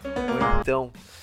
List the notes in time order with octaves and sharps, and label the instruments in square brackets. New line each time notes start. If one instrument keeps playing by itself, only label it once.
[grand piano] C#4
B3
A#3
[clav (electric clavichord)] A#2 A#3 [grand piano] G#3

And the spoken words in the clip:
Ou então,